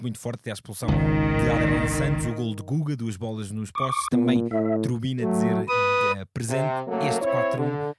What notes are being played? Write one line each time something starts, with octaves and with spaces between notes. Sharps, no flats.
G#1 C#2 D#3
C#6 D6
A#2 B3
A2 E5
F#3 A3
B4 D#6
C3
C#3 F#3 A3 A#3
C4 E4 C#5
D3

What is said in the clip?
muito forte, até a expulsão de Aderlan Santos, o gol de Guga, duas bolas nos postes, também Trubina dizer uh, presente, este 4-1